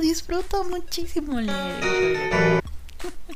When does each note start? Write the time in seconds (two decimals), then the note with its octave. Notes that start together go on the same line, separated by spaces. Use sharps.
1.48 C#4
1.82 F#4 A#4 D#5
2.15 A4
2.31 A1 F#2 E3 A4 B4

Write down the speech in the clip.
disfruto muchísimo leer el shoujo.